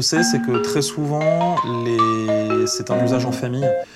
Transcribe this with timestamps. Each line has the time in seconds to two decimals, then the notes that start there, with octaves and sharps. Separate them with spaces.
0.16 A#3
0.54 G#4
1.21 D#5
1.41 A#5
1.57 C6
1.99 D6
2.28 D#5
2.50 F#4
2.90 A#2 C4 F#4 D#5
3.62 C5 F5